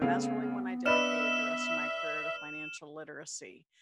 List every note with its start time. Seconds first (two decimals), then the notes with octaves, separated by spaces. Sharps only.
0.01 C#3 A3 B3 C4 F5
0.86 D4 B4 D#5 E5 F6 E7